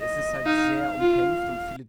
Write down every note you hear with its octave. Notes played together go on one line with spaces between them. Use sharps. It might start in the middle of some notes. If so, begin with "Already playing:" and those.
Already playing: D#5
D#4 F5
F4